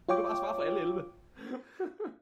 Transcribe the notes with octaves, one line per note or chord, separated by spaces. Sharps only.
F4 C#5 G5 D6